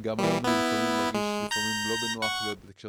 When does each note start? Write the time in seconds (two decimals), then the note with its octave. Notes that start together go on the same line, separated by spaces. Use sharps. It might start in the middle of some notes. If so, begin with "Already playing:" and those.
0.18 E3 G3
0.44 B3 E4
1.14 G#3
1.51 A#5 G6 A#6
2.22 F#5 C#6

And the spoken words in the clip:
גם היום אני לפעמים מרגיש לפעמים לא בנוח להיות, לקשר